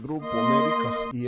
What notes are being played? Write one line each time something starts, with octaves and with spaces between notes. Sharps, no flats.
A#3 D#5 C6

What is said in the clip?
grupu Amerikas i